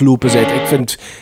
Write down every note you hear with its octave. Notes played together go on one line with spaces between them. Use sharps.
D#2 A#3 C#4 D4 G#4 A#4 C#5